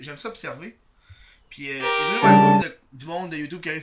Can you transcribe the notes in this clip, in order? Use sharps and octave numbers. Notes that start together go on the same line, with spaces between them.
G4 A#4
C#3 G3 D4 A5